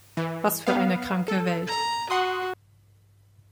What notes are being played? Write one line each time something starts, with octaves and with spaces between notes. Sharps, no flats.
E3
B3 F5
A4
A#5
F#4 F#5 C6 D#6